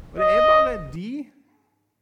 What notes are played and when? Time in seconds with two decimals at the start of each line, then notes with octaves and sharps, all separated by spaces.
0.19 D#5